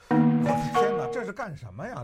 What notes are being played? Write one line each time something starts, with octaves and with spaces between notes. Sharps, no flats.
D#3 A#3 B3 D#4
D5 G#5
A#4 F#5 C#6